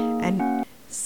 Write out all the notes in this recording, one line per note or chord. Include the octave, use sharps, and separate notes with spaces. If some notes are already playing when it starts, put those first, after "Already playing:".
Already playing: A#3 D#4 G#4
A#3 C#4 F#4 F#5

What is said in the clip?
and